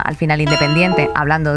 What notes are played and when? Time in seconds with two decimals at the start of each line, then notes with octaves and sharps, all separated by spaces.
0.47 E4 F6
0.92 F#4 A4 G#5